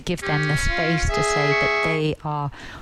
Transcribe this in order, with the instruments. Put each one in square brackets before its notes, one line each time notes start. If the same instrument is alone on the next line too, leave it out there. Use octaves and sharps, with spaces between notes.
[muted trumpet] C#4 [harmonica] G4
[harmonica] F4
G#4 E5
[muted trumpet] C#6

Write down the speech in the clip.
give them the space to say that they are